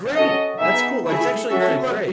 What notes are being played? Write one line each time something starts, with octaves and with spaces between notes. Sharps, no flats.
C#4 F#4 A4 D#5
B3 D#4 G#4 E5
A3 E4 G#4 E5
C#4 F#4 A4 E5